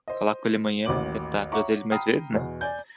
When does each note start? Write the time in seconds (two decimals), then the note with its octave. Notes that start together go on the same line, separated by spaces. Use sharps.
0.08 C5 D#5
0.85 A1 D#2 F#4 D6 F#7
1.52 C#5 E5 F#5 A#5 C#6 D6
1.91 G5 A#5 B5 D#6 F6 C7
2.33 E2 B2
2.61 D5 G#5 G6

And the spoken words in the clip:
falar com ele amanhã, tentar trazer ele mais vezes, né?